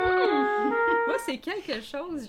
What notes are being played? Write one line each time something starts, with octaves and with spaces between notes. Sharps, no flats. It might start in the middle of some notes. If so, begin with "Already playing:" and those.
Already playing: F#4
G#4
A#4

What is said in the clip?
Moi, c'est quelque chose.